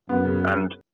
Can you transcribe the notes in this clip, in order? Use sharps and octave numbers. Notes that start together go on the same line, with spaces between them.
F#2 B3
C#3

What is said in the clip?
And